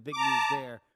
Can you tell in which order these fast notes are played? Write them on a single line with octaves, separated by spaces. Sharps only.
D6 A#5 A5